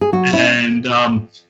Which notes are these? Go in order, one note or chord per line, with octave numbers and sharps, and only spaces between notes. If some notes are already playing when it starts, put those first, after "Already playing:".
G#4
F#3 F#4
C#4 E4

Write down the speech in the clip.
And um,